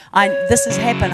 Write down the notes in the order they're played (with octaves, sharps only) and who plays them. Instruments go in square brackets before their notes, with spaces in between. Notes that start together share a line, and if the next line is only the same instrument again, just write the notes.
[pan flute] C#5
[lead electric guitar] C#3 F#3